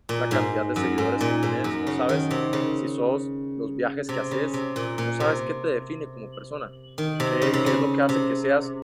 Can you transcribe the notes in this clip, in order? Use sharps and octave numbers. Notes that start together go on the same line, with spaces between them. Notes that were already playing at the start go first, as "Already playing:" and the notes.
A#2
G#2
F#2
G#2
A#2
G#2
F#2
C#3
D#3
C3
C#3
C3
C#3
C3
A#2
A#2
C3
D#3
C3
C#3
C3
C#3
C3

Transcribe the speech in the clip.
la cantidad de seguidores que tenés, no sabes si sos los viajes que haces, no sabes qué te define como persona, qué, qué es lo que hace que seas